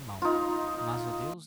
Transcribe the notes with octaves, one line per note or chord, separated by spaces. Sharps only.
D#4 F4